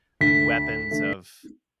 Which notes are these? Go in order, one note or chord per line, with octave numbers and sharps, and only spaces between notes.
D2 D3 A3 B6
D3 A3